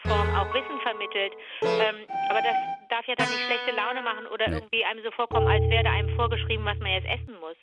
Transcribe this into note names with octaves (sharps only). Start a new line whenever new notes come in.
E2 G#3 B3 A4
C#6
C#3 F3 A3 A4 B4
G5
B3
E2 A#2 A4 G5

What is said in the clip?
Form auch Wissen vermittelt? Ähm, aber das darf ja dann nicht schlechte Laune machen oder nee. irgendwie einem so vorkommen, als wäre da einem vorgeschrieben, was man jetzt essen muss.